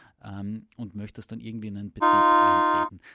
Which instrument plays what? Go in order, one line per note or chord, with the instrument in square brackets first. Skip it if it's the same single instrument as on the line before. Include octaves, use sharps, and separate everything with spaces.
[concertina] D#4 F4